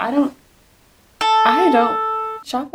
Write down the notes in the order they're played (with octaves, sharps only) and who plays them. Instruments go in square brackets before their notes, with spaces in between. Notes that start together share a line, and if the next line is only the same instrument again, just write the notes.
[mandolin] A4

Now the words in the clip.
I don't, I don't shop